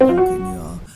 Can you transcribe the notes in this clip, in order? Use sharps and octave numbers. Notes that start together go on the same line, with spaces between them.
C4
F4
F#4